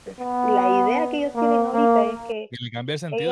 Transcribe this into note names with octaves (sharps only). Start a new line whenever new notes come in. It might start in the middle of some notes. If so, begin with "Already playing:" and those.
B3
A#3
A#3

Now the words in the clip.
la idea que ellos tienen ahorita es que, cambia el sentido.